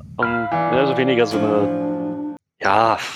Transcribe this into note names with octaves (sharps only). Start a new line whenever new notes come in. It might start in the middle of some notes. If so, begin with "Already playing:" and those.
F5 B5 F6
E3 D5
F#2 A2 F3 D4